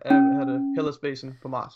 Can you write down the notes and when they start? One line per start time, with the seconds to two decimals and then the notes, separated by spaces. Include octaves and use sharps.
0.10 C#4